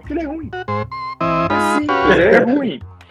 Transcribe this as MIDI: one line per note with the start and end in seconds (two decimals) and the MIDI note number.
0.53 0.62 66
0.68 0.83 44
0.68 0.83 72
0.92 1.13 84
1.21 1.47 52
1.21 1.47 60
1.21 1.47 64
1.21 1.47 75
1.50 1.78 56
1.50 1.78 63
1.50 1.78 65
1.50 1.78 83
1.89 2.14 61
1.89 2.14 66
1.89 2.14 67
1.89 2.14 71
1.89 2.14 73
1.89 2.14 77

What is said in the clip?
Porque ele é ruim. É simples, é ruim.